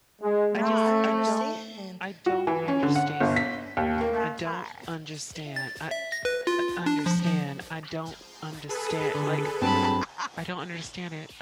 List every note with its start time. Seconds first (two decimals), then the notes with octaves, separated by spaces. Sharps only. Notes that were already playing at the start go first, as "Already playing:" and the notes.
0.21 G#3
0.56 A3
2.26 F#4
2.47 E3
2.68 C#4
2.83 D3
2.95 F#5
3.20 G1
3.36 B6
3.77 D#2
4.01 A#3
5.56 A6
5.91 E5
6.12 A#6
6.25 B4
6.47 F4
6.86 D4
7.06 F3
7.25 F3
8.69 G#4 A4 B4
9.15 D3
9.62 G2 F#3 C4 A5 B5